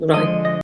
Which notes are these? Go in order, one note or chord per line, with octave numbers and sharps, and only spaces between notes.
D3 F3 G#3 D#5
D#5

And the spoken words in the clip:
Nuray.